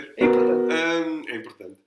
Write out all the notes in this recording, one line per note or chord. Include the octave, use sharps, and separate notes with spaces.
B3 F#4 A#4